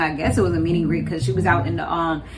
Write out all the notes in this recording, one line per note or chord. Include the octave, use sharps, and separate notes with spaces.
F#1 F#2 A2 C3
E3 G#3 A3
G2 D#3 A3
B2
G2 E3 G3 G#3
G#2 C3 C4 C#4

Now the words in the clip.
I guess it was a meet and greet because she was out in the um